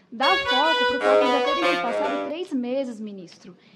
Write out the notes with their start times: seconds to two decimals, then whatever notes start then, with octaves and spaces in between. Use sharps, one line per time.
0.22 C#5
0.46 B4
0.64 B4
1.01 G#2
1.21 B3
1.45 C#5
1.63 F3
1.87 G#2
2.03 G2